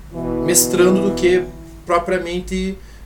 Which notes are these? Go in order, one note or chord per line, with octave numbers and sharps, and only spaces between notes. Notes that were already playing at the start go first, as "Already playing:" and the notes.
B2 E3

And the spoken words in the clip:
mestrando do que propriamente